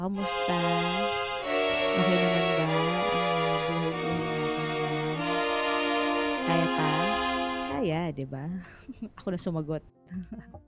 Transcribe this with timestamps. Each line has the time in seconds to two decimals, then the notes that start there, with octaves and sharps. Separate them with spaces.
0.18 G#4 C5 F5
1.43 D4 F#4 A#4 C#5 E5
2.68 G#4 B4 D5 F5
3.94 A#3 D#4 F#4
5.17 D4 F4 A#4 D#5
6.42 C4 F4 G#4